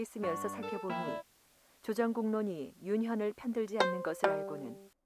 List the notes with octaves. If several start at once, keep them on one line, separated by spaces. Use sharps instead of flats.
G2 D4 F#5 C#6
A4 A#4
E3 A#3 E4 G5
D5
C5
G3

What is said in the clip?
있으면서 살펴보니 조정공론이 윤현을 편들지 않는 것을 알고는